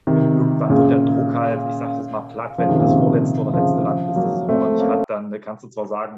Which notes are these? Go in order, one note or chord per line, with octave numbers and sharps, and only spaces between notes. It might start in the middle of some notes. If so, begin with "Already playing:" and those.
C3 D#3
A#2 C#3
C#3 F3
C3 D#3
A#2 C#3
C3 D#3
C#3 F3
F#3 A#3
A3 C4
A#3 C#4